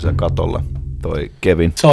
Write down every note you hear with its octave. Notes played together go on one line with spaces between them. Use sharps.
F1 C#2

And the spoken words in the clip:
siellä katolla, toi Kevin? Se on